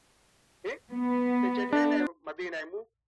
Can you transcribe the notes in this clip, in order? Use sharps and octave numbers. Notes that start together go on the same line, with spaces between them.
B3
D4